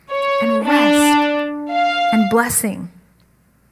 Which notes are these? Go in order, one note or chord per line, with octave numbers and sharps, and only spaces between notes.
C#5
D4
F5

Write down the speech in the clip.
and rest and blessing.